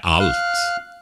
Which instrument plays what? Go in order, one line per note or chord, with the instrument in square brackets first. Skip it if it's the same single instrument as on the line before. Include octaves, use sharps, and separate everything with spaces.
[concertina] F5 F6 F#6